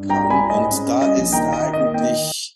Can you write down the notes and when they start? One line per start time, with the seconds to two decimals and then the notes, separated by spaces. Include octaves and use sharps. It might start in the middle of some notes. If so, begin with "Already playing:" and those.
Already playing: G2
0.09 G3 G5 A#5
0.25 G3
0.30 G#5 B5
0.41 G3
0.50 D#5
0.55 G#2
0.71 C#4
0.87 C#4
1.01 G3 D#5
1.17 A#1
1.32 D#3 G5 A#5
1.49 D#4 D#5
1.63 D#3
1.73 D#5
1.79 A#3
1.94 D#3 D#5 G5